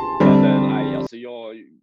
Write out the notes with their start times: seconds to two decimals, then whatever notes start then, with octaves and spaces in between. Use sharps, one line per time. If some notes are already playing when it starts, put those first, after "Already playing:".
Already playing: A5 C6
0.20 D3 G3 C4